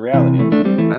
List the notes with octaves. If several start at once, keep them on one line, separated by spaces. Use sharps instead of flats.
C3 E3
E3 A3
A3 D4
G3 C4
E3 A3